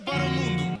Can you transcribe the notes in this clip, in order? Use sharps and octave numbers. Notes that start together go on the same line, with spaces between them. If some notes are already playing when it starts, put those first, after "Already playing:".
F4
F2 D3 F3 A#3 F#4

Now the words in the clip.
para o mundo, um